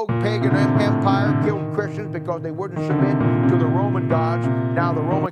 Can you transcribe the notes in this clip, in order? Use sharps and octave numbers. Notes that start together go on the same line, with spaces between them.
A#2
C3
D3
C3
A2
C3
D3
D#3
D#3
D3
C3
A#2
C3
A#2
C3
D3
D#3